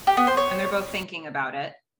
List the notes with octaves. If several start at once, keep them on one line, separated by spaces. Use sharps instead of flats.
G4
B3
C5
C#5